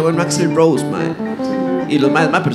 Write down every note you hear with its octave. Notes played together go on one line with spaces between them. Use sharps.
D3
D3
E3
A3
C4
D4
C4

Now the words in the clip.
bueno Axel Rose, mae. Y los más, mae, pero